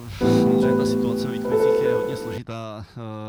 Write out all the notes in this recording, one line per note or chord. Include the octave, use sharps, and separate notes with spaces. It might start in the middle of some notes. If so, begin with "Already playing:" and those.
A2 E3 G3 B3 B4
B4
B4
A4
B4
B4